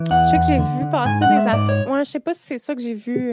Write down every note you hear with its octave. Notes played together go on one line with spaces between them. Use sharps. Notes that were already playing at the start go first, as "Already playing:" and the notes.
Already playing: E3
E2 F#5
E2
D3
D3
G#2 G#5
F#5
G#3
E5
E5
G#2 D5
C#5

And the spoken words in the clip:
sais que j'ai vu passer des affaires. Ouais, je sais pas si c'est ça que j'ai vu.